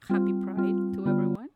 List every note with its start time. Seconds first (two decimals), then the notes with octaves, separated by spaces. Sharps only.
0.09 G3 C4 F4
0.57 G3 C4 F4
1.06 D3 G3 B3 F4